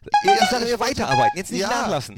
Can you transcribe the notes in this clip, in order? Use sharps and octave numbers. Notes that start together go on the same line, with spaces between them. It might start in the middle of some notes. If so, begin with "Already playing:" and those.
G#5
G5
F#5
G#5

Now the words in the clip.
ich Ja, sage, wir weiterarbeiten, jetzt nicht ja, nachlassen.